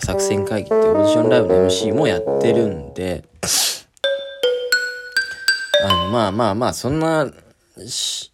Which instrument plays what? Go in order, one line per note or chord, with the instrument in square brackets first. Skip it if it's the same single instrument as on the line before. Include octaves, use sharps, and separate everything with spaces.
[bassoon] G3
A3
D#4
A2
F#2
A2
C#2
[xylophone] C#5
B4
F#6
G6
G6
D5
C6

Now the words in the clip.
作戦会議ってオーディションライブの MC もやってるんで、あの、まあまあまあ、そんな、ド